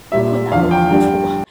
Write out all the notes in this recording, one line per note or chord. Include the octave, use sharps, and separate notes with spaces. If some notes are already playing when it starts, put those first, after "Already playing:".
A#2 G3 E5
E2 D3 F3 F5
G5
G2 D3 G3